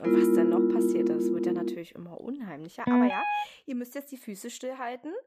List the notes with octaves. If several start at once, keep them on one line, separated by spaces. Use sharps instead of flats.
G#3 B3 E4 F4 A#4
B3
G#5